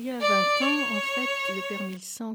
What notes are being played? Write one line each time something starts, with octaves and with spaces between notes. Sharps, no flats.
D5
C#5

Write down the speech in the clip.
y a 20 ans, en fait, le Père Milsan,